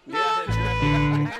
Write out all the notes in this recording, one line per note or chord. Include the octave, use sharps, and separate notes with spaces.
A4
A1 B4
D3